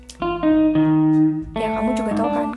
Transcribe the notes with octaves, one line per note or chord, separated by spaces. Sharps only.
F4
D#4
D#3
A3
G#2
D4